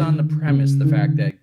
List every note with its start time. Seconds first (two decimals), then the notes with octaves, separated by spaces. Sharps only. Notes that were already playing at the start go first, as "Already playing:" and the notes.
Already playing: D3 D#3
0.48 C#3
0.84 D#3